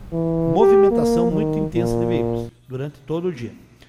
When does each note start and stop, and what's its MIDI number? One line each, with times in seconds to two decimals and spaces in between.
0.12 0.54 52
0.59 0.87 67
0.91 1.28 58
1.31 1.65 51
1.74 2.45 46